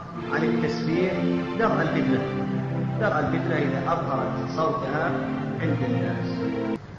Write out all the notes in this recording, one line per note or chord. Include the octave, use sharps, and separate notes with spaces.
E3 A#3 F4 A4
F3 C4 F4 A4 D5
D3 G3 C4 G4 D5
C3 E3 G3
C3 F3 C4 E4
F3 A3 C4
D3 A3 C4 G4
A#2 F3 C4 F4 A#4
A3 C4 E4 A#4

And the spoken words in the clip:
عن التسبيح درء الفتنة درء الفتنة إذا أظهرت صوتها عند الناس.